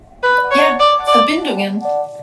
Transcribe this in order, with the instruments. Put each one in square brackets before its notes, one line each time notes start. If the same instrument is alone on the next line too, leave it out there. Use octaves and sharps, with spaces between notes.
[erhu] B4
C#5
D5
D5